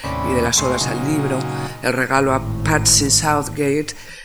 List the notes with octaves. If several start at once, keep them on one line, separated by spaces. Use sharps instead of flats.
D#2 A2 C3 C#4 D5 B5
D2 A2 C3 G#3 C6 C#6
A#2 C#3 F#3 D#4
G#1 A2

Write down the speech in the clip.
y de las odas al libro, el regalo a Patsy Southgate,